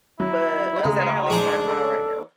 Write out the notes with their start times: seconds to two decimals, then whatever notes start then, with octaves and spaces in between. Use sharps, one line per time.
0.20 F#3 E4
0.83 D2 C#3 G#3 A#5 B5
1.30 G#3 D4 G#4 C5
1.65 A4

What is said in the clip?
but Which is at an all time high right now.